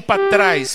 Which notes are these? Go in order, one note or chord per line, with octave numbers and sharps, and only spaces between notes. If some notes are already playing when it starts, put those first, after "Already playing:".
G4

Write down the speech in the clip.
para trás